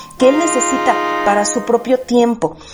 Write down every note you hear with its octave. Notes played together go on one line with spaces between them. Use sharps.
D#4 F4 G#4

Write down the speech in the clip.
que él necesita para su propio tiempo.